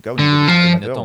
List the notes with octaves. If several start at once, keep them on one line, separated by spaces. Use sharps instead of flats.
D3
F3